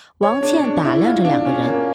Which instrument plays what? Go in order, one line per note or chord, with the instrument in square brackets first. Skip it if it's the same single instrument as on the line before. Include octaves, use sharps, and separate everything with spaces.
[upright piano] C#5
D4
D4
E4
F4
D4
C#4
A#3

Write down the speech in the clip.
王倩打量着两个人，